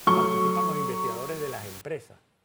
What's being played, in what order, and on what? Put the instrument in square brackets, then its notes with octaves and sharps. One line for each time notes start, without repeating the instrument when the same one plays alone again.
[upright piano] F#3 A3 C#6 G7